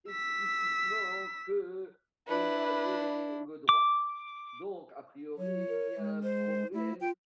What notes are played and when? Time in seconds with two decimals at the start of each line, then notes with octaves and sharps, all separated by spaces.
0.11 E6 B6
2.28 D4 E4 B4
3.69 D6
5.38 F#3 C#5
5.69 A#4
5.98 G#3
6.23 C5
6.74 A3 E4
7.01 F4 G5